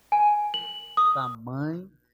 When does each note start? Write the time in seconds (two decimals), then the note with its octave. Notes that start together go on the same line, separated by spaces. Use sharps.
0.12 G#5
0.54 F#7
0.97 D#6